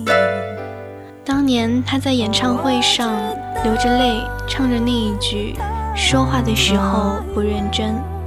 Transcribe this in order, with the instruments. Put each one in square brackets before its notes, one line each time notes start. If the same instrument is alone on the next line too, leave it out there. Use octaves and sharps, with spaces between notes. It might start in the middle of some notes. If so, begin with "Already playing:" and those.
[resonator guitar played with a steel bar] A4 B4 D5 E5 F5
[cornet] G3
G#5
F#5
F#5
[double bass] C3
G3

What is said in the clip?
当年他在演唱会上流着泪唱着那一句：“说话的时候不认真，